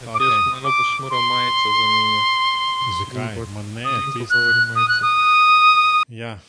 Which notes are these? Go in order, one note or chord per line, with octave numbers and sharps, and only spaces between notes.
D6
D#6
D6
C6
D#6
F#6
D#6
F#6
D#6